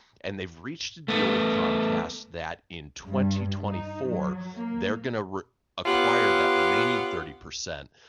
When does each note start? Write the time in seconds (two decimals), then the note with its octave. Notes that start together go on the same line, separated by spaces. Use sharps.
1.08 A3 B3
3.09 G2
3.66 D#4
4.07 F#3
4.55 A#3
5.86 B3 C#4 F4 G4 F#5